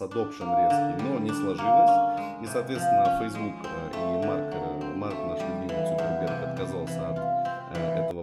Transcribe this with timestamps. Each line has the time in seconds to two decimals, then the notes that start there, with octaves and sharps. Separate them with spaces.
0.11 D4
0.41 A#3
0.70 D3
0.99 G3
1.29 D4
1.58 A#3
1.88 C#4
2.17 G#3
2.47 C3
2.75 F3
3.05 C#4
3.35 G#3
3.64 C4
3.93 A3
4.22 D3
4.52 F#3
4.81 C4
5.10 A3
5.40 G3
5.69 E3
5.98 E2
6.27 C3
6.57 G3
6.87 E3
7.16 F4
7.45 C4
7.75 E3